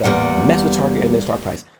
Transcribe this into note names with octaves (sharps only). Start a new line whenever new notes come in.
E2 F3 G3 A#3 F#5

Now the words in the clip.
try to mess with Target and their stock price.